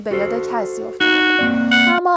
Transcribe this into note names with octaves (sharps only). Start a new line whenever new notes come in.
F#4 A4 C5
D#4 F#4
A#3 C4 D5
F#5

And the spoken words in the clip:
به یاد کسی افتاده بود اما